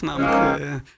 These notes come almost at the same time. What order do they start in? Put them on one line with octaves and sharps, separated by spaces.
F3 C#4 G#3 A#3 D#3